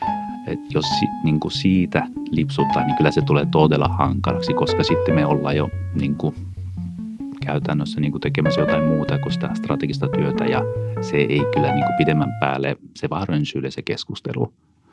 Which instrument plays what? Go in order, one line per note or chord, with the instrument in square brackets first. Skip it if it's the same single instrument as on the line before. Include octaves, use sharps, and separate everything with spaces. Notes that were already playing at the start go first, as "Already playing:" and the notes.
[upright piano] A5
[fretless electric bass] G#3 [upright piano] G#5
[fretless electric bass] B3
D4
C#3
[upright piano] A5
[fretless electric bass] G#3 [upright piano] G#5
[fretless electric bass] B3
D4
C#3
G#3
B3
D4
C#3
[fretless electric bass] G#3 [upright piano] A5
[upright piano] G#5
[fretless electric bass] B3 [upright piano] F#5
[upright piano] G#5
[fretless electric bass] D4
C#3
F3
B3
F#2
F#2
[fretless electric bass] F3 [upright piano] B4
[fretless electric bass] B3 [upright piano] B4
[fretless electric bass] F#2 [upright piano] A4
[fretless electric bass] F#2 [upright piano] B4
[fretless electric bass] F3 [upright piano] C#5
[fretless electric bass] B3
F#2
F#2
F3
B3
F#2
F#2
F3
A3
C#4
C#3
F3
A3
C#4
C#3
[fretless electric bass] F3 [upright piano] C#5
[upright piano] D5
[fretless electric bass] A3 [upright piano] C#5
[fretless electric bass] C#4
C#3
F3
A3
C#4
C#3
[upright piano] B4
[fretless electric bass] F#3 [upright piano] A4
[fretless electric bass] A3 [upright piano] G#4
[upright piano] A4
[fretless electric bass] A2 [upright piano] B4
[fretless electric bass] A2
[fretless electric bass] F#3 [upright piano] A4
[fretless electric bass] A3
[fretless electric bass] A2 [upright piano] B4
[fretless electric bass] A2 [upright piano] G#5
[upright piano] F#5
[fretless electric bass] F#3 [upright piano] F5
[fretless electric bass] A3
A2